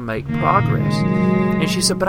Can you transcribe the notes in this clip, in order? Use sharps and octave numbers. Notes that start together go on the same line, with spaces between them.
C#3
D#3 A#3
C#3
A#2
D#3
C#3
D#3 G#3
F#3
F#3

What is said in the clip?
make progress." And she said, "But